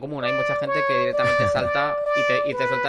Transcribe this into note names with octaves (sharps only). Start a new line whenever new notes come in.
D5
C#5
D5
D5
D5
B4